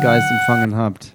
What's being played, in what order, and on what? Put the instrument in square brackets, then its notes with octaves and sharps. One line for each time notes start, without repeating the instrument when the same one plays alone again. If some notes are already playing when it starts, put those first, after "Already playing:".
Already playing: [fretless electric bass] D3 F#3 [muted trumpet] F#5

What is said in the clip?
Geist empfangen habt.